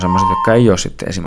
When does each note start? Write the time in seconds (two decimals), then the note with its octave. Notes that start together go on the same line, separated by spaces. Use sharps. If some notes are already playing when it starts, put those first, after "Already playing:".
0.01 A#5
0.05 C6
0.10 A5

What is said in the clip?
semmoiset, jotka ei ole sitten esim.